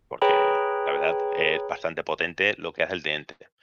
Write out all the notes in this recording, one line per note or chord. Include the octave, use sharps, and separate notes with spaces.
G#4 B4 C#5 G5 A#5 B5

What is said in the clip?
Porque la verdad es bastante potente lo que hace el teniente.